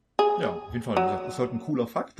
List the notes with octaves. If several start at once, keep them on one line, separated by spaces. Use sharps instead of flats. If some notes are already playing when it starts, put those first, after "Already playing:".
G#4
F#3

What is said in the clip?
Ja, auf jeden Fall. Wie gesagt, ist halt ein cooler Fakt.